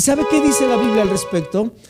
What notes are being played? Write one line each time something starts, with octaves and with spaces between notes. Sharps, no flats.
G#4 B4 C#5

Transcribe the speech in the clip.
sabe qué dice la Biblia al respecto?